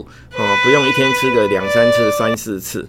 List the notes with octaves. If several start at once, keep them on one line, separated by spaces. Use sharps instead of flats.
B4
D5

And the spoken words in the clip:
嗯嗯哦，不用一天吃个两三次、三四次。